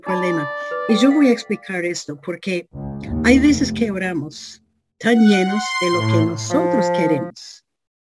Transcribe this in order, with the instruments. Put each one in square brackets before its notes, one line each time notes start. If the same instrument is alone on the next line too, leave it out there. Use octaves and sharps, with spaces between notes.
[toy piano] D4 A5 B5 [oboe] D5
[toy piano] B4
A4 G5
F5
[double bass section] C#2
D#2
F1
[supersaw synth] F#5
C6
A2
[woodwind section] F3